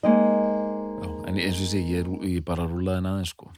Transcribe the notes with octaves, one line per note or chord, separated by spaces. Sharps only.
G#3 A#3 C4 D#4 D#5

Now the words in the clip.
já, en eins og ég sé, ég, er, ég bara rúlaði aðeins sko.